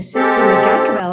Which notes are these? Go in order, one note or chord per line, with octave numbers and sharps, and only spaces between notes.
G#3 C4 G4 A4